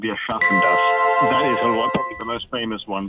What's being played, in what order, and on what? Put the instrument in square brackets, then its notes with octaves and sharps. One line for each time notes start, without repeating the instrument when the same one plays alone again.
[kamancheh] A4 F5 [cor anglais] C5 [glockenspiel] B6